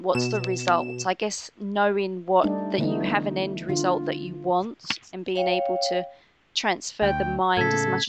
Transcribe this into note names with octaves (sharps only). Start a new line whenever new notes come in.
B2 E7
G3 A3 D4 D#4
D3 E3 A3 B3 D4 D#4
D3 F4
C#5 F5 G5
D2 G5
A2 C#3 A4 G#6 B6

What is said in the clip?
what's the result. I guess knowing what that you have an end result that you want and being able to transfer the mind as much